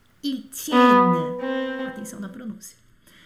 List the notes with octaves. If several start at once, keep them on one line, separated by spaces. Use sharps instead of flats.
B3
C4